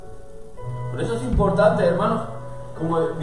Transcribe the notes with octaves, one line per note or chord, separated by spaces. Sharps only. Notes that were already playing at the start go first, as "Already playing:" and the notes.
D#3 F3